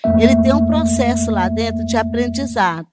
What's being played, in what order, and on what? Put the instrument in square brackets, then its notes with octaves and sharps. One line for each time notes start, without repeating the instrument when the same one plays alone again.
[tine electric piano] F2 A3 A#3 E5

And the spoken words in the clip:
ele tem um processo lá dentro de aprendizado.